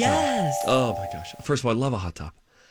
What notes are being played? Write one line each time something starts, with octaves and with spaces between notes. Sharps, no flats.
D5 F5 G5 G#5